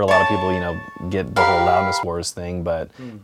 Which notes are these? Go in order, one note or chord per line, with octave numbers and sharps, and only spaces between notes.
C#5 A5
G4 A#4 B4 F5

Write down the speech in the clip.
A lot of people you know get the whole loudness wars thing, but Mm.